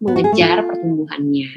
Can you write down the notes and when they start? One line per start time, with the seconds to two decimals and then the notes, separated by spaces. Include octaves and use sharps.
0.07 B3
0.16 F#4
0.24 G#4
0.32 A3
0.41 F4